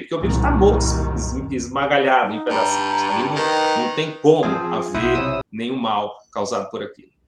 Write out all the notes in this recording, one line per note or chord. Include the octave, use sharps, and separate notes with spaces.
C2 F#2 A#2 D#3
D#4
G2 A#5
D#3 B4
F3 C4 F4 G#4
B1 E4 C5 F#5 D#6
C3 C#4 E4 D#6 E6